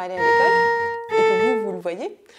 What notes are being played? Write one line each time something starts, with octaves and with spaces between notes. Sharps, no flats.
A#4
A4